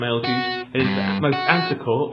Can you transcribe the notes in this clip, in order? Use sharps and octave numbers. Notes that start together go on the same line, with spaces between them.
F#4
E2 G2
F#4